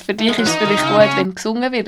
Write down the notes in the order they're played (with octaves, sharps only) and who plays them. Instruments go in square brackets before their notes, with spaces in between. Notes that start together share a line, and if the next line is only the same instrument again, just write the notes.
[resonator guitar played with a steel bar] A3
G#3
F#3
[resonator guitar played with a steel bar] E3 [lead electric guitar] D#4
[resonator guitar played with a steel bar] D#3
C3
C#3
[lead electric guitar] C#4